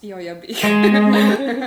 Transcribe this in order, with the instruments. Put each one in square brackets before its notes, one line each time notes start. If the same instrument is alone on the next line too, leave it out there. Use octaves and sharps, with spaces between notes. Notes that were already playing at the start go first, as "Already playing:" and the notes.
[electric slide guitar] G#3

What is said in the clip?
Jo, ja bih.